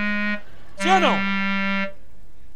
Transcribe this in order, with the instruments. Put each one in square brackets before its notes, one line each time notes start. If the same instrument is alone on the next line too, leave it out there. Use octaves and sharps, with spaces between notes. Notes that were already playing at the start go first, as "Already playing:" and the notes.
Already playing: [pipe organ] G#3
G3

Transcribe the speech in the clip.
¿sí o no?